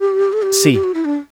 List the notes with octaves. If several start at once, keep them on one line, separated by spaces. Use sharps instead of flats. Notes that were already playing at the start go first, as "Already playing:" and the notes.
Already playing: G4
A4
G4
G4
F#4
E4
D4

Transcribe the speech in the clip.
Sì.